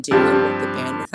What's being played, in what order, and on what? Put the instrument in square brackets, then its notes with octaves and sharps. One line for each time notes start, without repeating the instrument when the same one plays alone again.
[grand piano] G2 F3 C4 F4 [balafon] G4